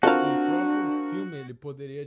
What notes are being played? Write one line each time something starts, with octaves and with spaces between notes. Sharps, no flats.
C4 D4 F4 F#4 A4 A#4 F5